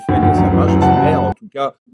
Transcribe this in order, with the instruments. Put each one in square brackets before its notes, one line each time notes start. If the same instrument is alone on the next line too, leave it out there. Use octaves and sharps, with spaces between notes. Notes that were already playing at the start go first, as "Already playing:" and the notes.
Already playing: [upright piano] G5
D2
D2
F#2
E3
F#2
F#1 F#5 A5
F#2